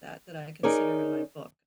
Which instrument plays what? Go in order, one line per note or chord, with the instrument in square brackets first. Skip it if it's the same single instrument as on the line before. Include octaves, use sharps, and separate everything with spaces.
[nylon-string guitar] D#4 G#4 A#4 C#5 D5